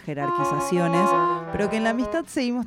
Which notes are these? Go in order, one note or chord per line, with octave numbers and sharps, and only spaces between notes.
F4
C#4
C#4
C#4
F4
E3
E3
G3
G#3
G#3
G#3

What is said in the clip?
jerarquizaciones, pero que en la amistad seguimos